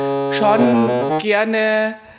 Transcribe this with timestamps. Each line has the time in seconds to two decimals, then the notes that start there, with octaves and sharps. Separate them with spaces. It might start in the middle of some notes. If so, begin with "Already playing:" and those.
Already playing: C#3
0.58 B2
0.72 A#2
0.87 B2
1.00 C#3
1.09 D#3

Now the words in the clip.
schon gerne